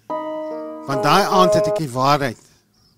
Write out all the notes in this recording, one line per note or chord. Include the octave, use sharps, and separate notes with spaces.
D#4 B5
A#3
G#3
G#3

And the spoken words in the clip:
Want daai aand het ek die waarheid